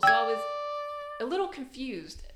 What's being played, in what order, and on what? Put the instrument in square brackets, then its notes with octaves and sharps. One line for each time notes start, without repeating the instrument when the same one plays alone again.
[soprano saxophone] D5 [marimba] G5 [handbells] E6 G#6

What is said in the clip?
So I was a little confused.